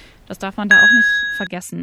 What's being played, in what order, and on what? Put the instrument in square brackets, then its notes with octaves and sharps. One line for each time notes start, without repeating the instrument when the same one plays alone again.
[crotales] G#6